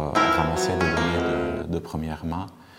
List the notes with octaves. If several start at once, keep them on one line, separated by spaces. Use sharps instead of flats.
E3 F3 C4 E4 A#4
F#3
C#4
F2 A#3
A#2 G#3 F#5